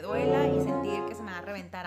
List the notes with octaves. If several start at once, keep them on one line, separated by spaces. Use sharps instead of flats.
F2 D3 F#3 G#4 B4
F#4 A4
C#4 F4
F4 G#4